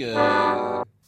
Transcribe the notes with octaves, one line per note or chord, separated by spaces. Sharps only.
B1 B2 G3 B3 D4